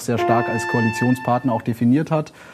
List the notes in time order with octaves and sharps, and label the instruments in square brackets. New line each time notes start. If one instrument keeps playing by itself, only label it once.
[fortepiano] F4 [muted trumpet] A5